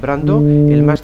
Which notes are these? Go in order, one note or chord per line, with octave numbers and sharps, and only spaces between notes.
D3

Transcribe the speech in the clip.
Brando, el más